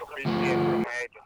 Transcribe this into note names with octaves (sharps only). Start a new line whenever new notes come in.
D2 F3